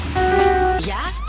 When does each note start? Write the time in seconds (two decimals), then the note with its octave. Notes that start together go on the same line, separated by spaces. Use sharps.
0.15 F#4
0.32 G4
0.45 F#4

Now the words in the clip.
Ja?